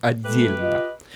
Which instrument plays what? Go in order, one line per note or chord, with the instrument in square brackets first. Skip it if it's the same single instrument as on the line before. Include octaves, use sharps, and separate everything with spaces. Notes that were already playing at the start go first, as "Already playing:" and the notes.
[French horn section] G#3 A3 [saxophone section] G4 B4
[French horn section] F4 D#5